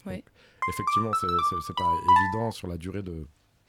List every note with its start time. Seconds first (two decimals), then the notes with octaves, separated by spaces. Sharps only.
0.62 C6
0.87 D6
1.13 E6
1.29 E6
1.39 D6
1.77 B5
2.08 B5
2.16 A5